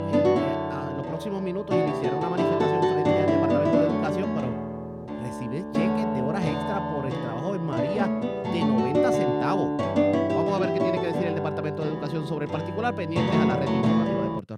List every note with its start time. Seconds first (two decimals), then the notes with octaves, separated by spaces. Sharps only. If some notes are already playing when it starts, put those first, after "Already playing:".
Already playing: G2 E3
0.13 B3 D4
0.25 F#4
0.36 F#2 D3 C#4 E4
1.03 E2 D3
1.70 D2 C#3 E3 D4 F#4
1.87 E4 G4
2.04 F#4 A4
2.21 F#4 A4
2.37 G2 D3 E4 G4
2.60 F#4 A4
2.82 F#4 A4
3.05 G2 E3 D4 F#4
3.28 C#4 E4
3.50 B3 D4
3.65 E4
3.73 F#2 D3 B3 D4
3.89 A3 C#4
4.06 G3
4.23 A3 C#4
4.39 E2 B2
5.08 D2 D3
5.75 E2 D3 A3 C#4
6.42 E2 D3
7.10 D2 C#3 E3
7.73 E4
7.77 E2 C#3 E3 B3 D4
7.95 B3
7.99 A3 C#4
8.22 G3 B3
8.44 G2 E3 F#3 A3
8.61 A3 C#4
8.78 F#4 A4
8.95 D4 F#4
9.12 D2 D3
9.79 G2 E3 C#4 E4
9.96 B3 D4
10.13 C#4 E4
10.30 E4 G4
10.46 G2 E3
10.57 F#4
10.63 E4 G4
10.80 C#4 E4
10.97 F#4 A4
11.13 G2 D3 G3 B3
11.81 D2 C#3 E3
12.49 G2 E3
13.16 F#2 C#3 E3 F#3 A3
13.28 G3
13.32 F#3 A3
13.50 G3
13.66 F#3 A3
13.83 D2 C#3 E3 F#3 A3
14.06 G3